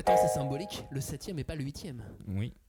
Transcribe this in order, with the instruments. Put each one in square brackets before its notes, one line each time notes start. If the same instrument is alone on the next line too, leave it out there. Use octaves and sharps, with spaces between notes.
[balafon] A#4 C5 D#5 F#5 G#5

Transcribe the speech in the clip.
Attends, c'est symbolique, le septième et pas le huitième. Oui.